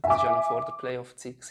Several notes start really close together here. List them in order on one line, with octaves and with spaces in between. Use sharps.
E5 G#5 D6